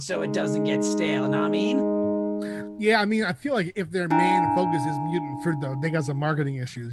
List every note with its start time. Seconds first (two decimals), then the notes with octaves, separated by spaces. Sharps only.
0.11 G#3 D#4
4.10 D4 E4 G5 G#5 A#5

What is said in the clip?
so it doesn't get stale. You Know what I mean? Yeah, I mean, I feel like if their main focus is mutant fruit, though, they got some marketing issues,